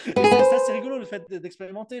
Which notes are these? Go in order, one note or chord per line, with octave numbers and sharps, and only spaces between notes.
B3
G#4
B3
C5